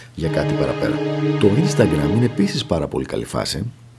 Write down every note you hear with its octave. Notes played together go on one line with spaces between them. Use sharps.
D3 D#4 G#4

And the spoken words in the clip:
για κάτι παραπέρα. Το Instagram είναι επίσης πάρα πολύ καλή φάση.